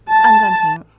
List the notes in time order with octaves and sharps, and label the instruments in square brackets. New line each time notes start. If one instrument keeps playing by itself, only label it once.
[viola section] A5